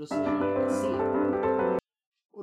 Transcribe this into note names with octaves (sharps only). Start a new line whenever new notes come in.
G2 E5
G2 D5
G2 B4
C4
G2
C4
G4
C4 A4
G2
B4
G2 G4
C4 A4
F#3 B4